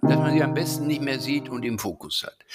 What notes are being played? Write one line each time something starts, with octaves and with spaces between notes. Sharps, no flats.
C3 D#3